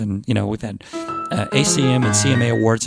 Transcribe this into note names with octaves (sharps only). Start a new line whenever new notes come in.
E4
E6
G#3
F3
G#4
G#2
A#6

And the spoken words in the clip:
and you know, we've had uh, ACM and CMA awards